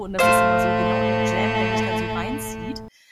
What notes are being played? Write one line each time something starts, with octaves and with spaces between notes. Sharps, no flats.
A2 A3 C5 F5